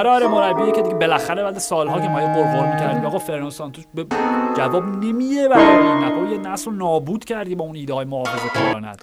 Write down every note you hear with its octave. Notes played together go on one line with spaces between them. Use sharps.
D#4 G4 E5 A#5 D6
C#4 F#4 G#4 A4 E5
F5
D#3 G#5
B3 C4 D#4 F#4 G#4 A4
D4 E4 A#4 D#5 C6 C#6
D#5 F5 C#6
B5
C#3 C4 E4 A4 C#5 G#5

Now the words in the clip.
آره آره مربی که دیگه بالاخره بعد سالها که ما قرقر می‌کردیم آقا فرناندو سانتوس جواب نمیده برای این نفع یه نسل نابود کردی با اون ایده های محافظه کارانت.